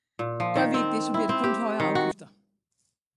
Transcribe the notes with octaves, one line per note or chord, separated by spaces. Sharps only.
A#2
F3
D#3
C4
E4
C4
G4
D#3
F#4